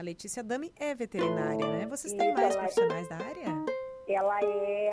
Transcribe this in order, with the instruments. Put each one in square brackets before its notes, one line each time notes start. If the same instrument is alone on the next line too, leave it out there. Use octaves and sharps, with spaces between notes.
[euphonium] A2 [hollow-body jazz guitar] F4 B4 C6
[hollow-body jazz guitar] D5
[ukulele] F5
G4
D#5
A#4
C5
C5
D#4
C5
G#4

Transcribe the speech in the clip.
Letícia Dami, é veterinária, né? Vocês têm Isso, mais ela é- profissionais da área? Ela é